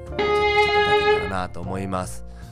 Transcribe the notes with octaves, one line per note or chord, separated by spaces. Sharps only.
G#4